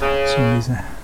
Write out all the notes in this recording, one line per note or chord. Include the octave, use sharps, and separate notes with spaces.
C#3